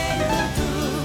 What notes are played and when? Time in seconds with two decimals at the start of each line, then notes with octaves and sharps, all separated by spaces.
0.10 G5
0.20 D#5
0.29 A5
0.39 G#5